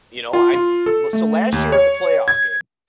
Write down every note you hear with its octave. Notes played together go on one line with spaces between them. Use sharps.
F4
F4
A4
A3
D#2
C#5
G#6